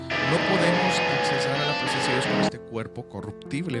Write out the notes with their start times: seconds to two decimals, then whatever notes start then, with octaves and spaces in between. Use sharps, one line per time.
0.11 D#3 D4 G#4 B4 D5 E5
0.52 F3 A3
0.74 B4 C#5 F5 G#5
1.56 D4
1.87 G#4 B4 C#5 A5
2.25 C3 D#3 G3